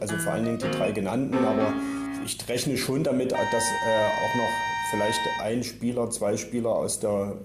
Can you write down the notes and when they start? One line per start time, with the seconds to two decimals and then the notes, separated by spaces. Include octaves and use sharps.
0.09 E3
0.44 D#5
0.61 D#3 F#3 G#3 A#3 C4
0.84 D#7
1.32 C3 A3 B3 C4
1.60 C2 C#4
3.34 G5 A#5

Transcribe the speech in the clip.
Also vor allen Dingen die drei genannten. Aber ich rechne schon damit, dass äh, auch noch vielleicht ein Spieler, zwei Spieler aus der